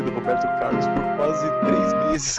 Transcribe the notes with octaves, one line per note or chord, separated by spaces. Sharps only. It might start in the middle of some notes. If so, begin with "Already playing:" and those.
Already playing: C3 F3 G#3
F5
C3 F3 G#3 F5
D#5
G#2 G3 A#3 C#4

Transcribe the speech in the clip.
do Roberto Carlos por quase três meses,